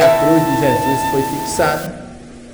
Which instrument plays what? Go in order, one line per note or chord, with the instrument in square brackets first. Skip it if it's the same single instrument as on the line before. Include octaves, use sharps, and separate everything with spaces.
[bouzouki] D#3 E4 E5 [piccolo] A5